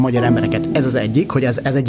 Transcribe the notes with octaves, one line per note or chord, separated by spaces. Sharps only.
F#4
E2 C3 E3 E4
A1 A2 F#3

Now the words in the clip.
magyar embereket. Ez az egyik, hogy ez, ez egy